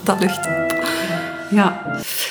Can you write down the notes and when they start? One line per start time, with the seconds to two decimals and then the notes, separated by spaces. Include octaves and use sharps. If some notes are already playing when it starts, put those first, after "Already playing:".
Already playing: G2 D3 F3 B3
0.09 A5
0.27 F5
0.37 F5
0.44 F2 E3 B3 E4 E5
1.08 E5
1.15 F5
1.62 F5
1.85 C3 E3 A3 D4 F5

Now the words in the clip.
Dat lucht op. Ja. ja.